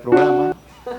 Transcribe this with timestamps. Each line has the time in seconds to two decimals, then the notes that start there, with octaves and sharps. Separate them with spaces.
0.12 D4 F#4